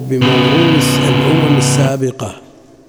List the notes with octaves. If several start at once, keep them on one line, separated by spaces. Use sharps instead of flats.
C#3 B3